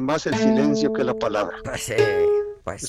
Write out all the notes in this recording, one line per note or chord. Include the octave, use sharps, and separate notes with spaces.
A3
G#4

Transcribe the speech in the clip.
más el silencio que la palabra. Pues sí, pues